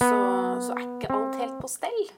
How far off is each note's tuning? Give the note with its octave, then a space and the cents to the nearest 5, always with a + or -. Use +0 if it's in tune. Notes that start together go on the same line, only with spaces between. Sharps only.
B3 -10
C4 +30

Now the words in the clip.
så, så er ikke alt helt på stell?